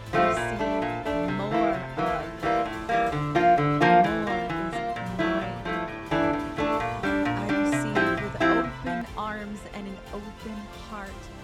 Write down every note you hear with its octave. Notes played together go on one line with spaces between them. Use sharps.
F3 A3 C4 F4
A#2
A3 D4
A#2
A3 D4
C3
E3 A#3 E4
C3
E3 A#3 E4
A2
E3 G3 A#3
A2
E3 G3 A#3
D3
F3 A#3 F4
D3
F3 A#3 F4
E3
A#3 F4
E3
A#3 F4
A#2
F3 A3 E4
A#2
F3 A3 E4
A2
E3 A3 D4
A2
E3 A3 D4
A#2
G3 D4
A#2
G3 D4
C3
F3 C4 E4 G4
C3
F3 C4 E4 G4
C3
F3